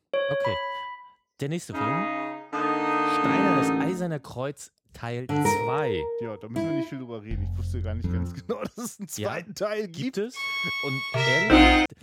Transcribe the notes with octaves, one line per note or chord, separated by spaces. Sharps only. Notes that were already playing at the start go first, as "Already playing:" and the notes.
C#5
B5
C#3 D#4
D3 A#3 D#4
A1
D3
A#4
E4
F1
F2
C#6
C3 A#4 E5
A#1 C4 D#4 F4 F#5